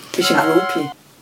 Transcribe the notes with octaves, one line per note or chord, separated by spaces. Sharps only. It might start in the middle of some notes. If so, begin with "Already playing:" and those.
C#5 F#5 C6 E6 F6